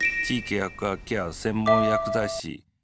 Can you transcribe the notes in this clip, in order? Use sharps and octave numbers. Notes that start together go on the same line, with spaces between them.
A#6 D7 E7
E5 D6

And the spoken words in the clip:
地域薬学ケア専門薬剤師、